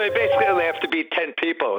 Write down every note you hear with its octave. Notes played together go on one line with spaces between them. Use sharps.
C5
C#5
G5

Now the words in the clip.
It basically only have to be ten people.